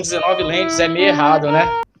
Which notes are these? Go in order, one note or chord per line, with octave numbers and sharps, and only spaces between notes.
D#5
E4
D4
A#4